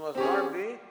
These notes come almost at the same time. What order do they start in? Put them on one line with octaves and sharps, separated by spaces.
C4 G4 C#4 G#4